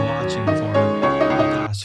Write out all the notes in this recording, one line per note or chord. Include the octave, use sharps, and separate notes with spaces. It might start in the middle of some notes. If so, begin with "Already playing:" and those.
Already playing: D#2 C#4 C#5
F#3
D#3 D#4 D#5
G#3 C#4 C#5
C#2 C#4 C#5
D#4 D#5
C#2
D#4 D#5